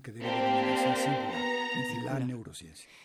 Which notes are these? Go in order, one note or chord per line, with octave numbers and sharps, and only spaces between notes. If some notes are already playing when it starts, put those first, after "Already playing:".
A#3 C4 D4 G4 C5
B3 A#5